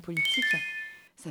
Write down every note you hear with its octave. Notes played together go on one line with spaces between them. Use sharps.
C#7
G7
C7
A6
D#7